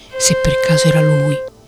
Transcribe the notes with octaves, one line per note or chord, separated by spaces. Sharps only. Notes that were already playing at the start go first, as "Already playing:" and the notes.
C5